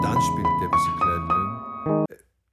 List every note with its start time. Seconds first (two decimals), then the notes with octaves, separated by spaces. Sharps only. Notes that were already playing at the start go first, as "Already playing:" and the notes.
Already playing: E2 C#3 G#3 D#4 B5
0.16 B5
0.45 B5
0.73 C#6
1.01 D#6
1.30 D#6
1.86 D#3 G#3 D#4